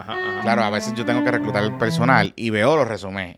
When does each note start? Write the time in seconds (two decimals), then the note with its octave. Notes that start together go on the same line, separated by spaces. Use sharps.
0.12 F#4
0.44 G#3
0.74 A3
1.03 D4
1.41 C3
1.80 E3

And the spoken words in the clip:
Ajá, ajá. Claro, a veces yo tengo que reclutar el personal y veo los resúmenes.